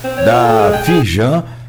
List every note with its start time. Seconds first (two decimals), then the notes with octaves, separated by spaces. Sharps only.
0.04 C4
0.18 C#5
0.30 F4
0.44 A4
0.59 G#3
0.73 G5
0.87 G#4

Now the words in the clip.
da Fijan,